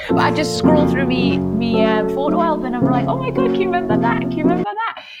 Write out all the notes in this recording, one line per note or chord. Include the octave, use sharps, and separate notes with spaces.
A#2 F3 A#3 F4 A4
F2 C#3 F#3 A#3 F4
F#2 C#3 F#3
F#3 A3 C#4 A4
F#3 A3 D#4
C#3 F3 A3 C4 F4
F#3 A#3 C#4 F#4
C3 F3 A#3
F3 A#3 D#4 F#4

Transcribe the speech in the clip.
but I just scroll through me me um, photo album and I'm like, oh my god, can you remember that? And can you remember that?